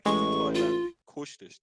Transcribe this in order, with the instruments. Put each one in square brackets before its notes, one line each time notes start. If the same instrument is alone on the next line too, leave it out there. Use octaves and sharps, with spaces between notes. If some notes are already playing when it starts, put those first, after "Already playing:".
[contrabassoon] A1 [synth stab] G#3 [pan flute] C#6
[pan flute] F4